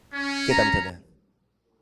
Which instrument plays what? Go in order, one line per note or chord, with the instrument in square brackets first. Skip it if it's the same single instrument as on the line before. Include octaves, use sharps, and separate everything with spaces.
[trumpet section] C#4
[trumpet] A#5